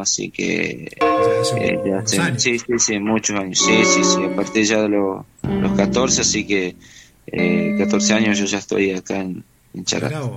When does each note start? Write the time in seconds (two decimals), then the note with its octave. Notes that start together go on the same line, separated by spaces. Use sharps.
1.01 D#4 A#4 C5 F5
3.60 F#3 C#4 D4 F4 G4 C#6
5.44 F1 C2 G3
7.38 G#3 D5 C7